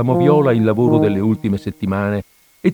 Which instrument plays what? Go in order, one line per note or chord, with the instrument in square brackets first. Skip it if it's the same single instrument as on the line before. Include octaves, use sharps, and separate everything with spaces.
[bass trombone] F3
D#3